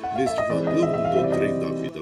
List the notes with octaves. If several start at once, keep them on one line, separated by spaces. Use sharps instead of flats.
F#5
F5
E5
D#5
E3 G#3 C4 D5
D#5
E5
E5
F5
C3 E3 G3 C4 E5
D5
D#5
D5